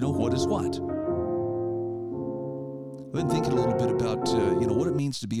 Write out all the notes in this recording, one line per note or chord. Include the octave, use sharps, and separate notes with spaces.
F#2 C#3 A3 F4
D#4
F4
F4 A4
F4
F4
D#4
A2 F3 C4 F4
C#3 A3 C4
C3 D#3 A#3 F4
F4 A4
F#4 A#4
A4 C5
F#4 A#4
F2 C#3 F#3 A3 C4 F4 A4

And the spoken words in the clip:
know, what is what. I've been thinking a little bit about, uh, you know, what it means to be